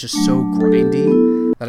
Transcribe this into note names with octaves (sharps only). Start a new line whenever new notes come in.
F#3 A3 D4
A4
G4
A4
B3 E4